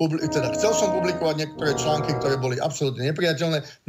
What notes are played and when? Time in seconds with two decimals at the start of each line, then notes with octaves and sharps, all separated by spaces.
0.21 E2 C#3 D#4
1.57 A1 D#2 B2 A#3